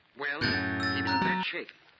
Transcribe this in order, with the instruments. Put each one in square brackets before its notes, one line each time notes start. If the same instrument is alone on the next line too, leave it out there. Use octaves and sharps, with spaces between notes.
[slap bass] F#2 A2 [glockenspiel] F#6 G6 A6
[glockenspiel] E6 A6
A#5 F#6
[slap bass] F#3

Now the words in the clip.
Well, he was in bad shape.